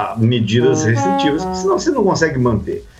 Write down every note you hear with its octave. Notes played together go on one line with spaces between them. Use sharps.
D#3
C#4
F#3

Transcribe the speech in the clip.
medidas restritivas, senão você não consegue manter.